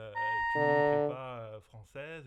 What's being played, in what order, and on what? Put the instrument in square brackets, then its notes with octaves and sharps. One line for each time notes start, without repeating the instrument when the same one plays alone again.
[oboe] A#5
[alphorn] D3